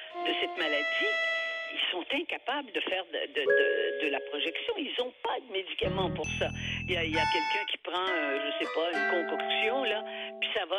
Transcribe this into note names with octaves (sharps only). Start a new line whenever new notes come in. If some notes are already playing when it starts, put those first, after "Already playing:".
F4
E5
G#4 B4 C#5 G#6
E1 D#3 F#3
E1 E7
A5 F#6 C#7
D#4 E4 D#5
B4 D5 G5 D#6
A3 G4 F5 G5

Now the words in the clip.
de cette maladie, ils sont incapables de faire de, de, de, la projection. Ils n'ont pas de médicaments pour ça. Il y a, quelqu'un qui prend, euh, je sais pas, une concoction, là, puis ça va